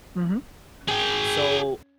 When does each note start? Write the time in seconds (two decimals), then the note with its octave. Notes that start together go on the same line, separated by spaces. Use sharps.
0.88 G#4 G5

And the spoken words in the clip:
Mhm. so